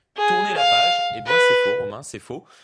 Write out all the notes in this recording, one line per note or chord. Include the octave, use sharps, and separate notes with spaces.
G#4
F5
B4